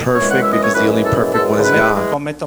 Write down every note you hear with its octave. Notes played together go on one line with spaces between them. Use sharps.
F#2 E3 G#3 C#5
F#5
E5
D#5
C#5
F#2 E3 G#3 B4
A4
F#2 E3 G#3 A4
B4
E3 G#3